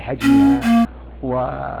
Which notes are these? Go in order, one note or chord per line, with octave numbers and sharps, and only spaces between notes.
C#4
A#3